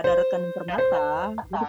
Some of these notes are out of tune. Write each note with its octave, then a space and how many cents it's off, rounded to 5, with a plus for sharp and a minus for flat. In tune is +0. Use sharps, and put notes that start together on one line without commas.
C5 -5
C5 -5